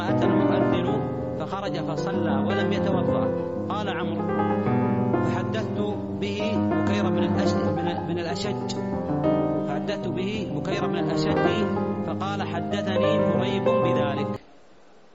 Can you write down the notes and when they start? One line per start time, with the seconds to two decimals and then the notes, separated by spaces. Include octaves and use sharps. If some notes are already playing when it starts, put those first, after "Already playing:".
Already playing: G#2
0.08 B2 D#4
0.22 G3 F4
0.31 D#4
0.40 G3 D4
0.50 D#4
0.55 B2
0.61 F4
0.72 F2 G4
0.87 D3 G#4
1.03 D3
1.19 F2
1.35 G3
1.51 G3
1.66 D3 C5
1.82 D3
1.98 F3 B4
2.13 G#2
2.29 G#2
2.45 G#2
2.50 G4
2.61 F3
2.77 F2
2.92 C3 B4
3.08 F2 C5
3.24 F3 B4
3.40 F3
3.56 G#2
3.71 F3
3.87 F3 B4
4.03 G#2
4.18 F3 G#4
4.29 G4
4.34 G#2 G#4
4.50 G3 G#4
4.66 B2
4.82 G3
4.98 B2
5.13 G#2 F4
5.29 G#2
5.45 G3
5.60 G3
5.76 G2 D#4
5.93 G2
6.08 G2
6.24 G2
6.39 G#2 D#4
6.55 G#2
6.71 G#2 F4
6.87 G#2
7.03 F3
7.18 G2
7.34 G2 G4
7.45 F4
7.50 F3
7.55 G4
7.66 F3 G#4
7.76 G5
7.82 G2
7.87 G#5
7.97 F3 G#5
8.13 F3
8.29 G3 G#4
8.45 B2
8.61 G3
8.76 G3
8.92 F2
9.09 D3
9.24 G3 D#4
9.39 G3
9.55 G3
9.71 G3
9.86 G3 D#4
10.02 B2
10.18 G3 G4
10.34 F2
10.50 D3
10.66 D3
10.72 F4
10.81 G3 G4
10.97 D#3
11.13 D#3
11.29 F2
11.37 G4
11.45 G#2 F4
11.61 G3
11.76 G3 G#4
11.92 G3
12.07 G#2
12.24 D#3
12.39 G#2 G4
12.55 G#2 F5
12.71 G#2 D#5
12.87 G#2
12.96 C5
13.03 D#3 D5
13.19 G3
13.34 B2
13.50 G3
13.65 G3 C5
13.82 B2
13.97 G#2
14.13 G3 G#4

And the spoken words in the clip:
أتى المؤذن فخرج فصلى ولم يتوضأ. قال عمرو فحدثت به بكير بن, الأشج بن الأشج. فحدثت به بكير بن الأشج فقال حدثني كريب بذلك.